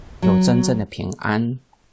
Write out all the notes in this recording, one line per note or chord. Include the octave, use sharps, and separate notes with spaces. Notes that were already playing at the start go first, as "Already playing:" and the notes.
F#3